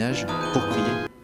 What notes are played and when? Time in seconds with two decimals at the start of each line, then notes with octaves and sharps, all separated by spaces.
0.10 E3 D4 F4
0.28 E2 G#2 A5 D#6 F#6
0.41 G6 D#7 G7
0.54 G2 E3 C4
0.70 A#2 F4 G#4
0.85 G#5 C6